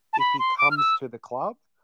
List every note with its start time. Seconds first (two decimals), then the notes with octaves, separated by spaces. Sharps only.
0.13 A5
0.19 B5
0.39 C6
0.58 D6
0.71 F6
0.77 E6